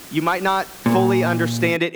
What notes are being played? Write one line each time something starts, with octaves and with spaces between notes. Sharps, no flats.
A#2